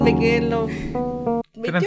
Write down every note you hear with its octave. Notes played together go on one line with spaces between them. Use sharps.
D#2 C#3 F#3 C#4
B3
A#3